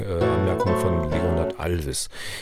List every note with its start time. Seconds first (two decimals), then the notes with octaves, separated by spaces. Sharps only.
0.21 A2 E3 A3 F#4
0.60 B4
0.66 A2 F#3 A3 C5
1.11 F#2 F#3 A3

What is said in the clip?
äh, Anmerkung von Leonard Alvis.